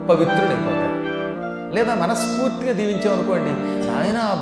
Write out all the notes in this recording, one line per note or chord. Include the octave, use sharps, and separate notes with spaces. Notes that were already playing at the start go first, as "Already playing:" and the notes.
Already playing: E3 G3 D4
G5
A5
G5
F3 A#3 D4 F5
E5
E5
G3 A#3 D4 E5
E5